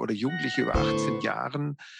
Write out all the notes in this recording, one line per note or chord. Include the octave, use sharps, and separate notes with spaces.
F#5 A#6
A2 D3 B3 C5 C#6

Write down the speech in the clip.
oder Jugendliche über 18 Jahren